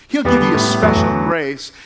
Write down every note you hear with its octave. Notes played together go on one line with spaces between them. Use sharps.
E2 G3 B3
D3
A2
A2
E2 F#3 A3
E2
D3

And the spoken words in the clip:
He'll give you a special grace.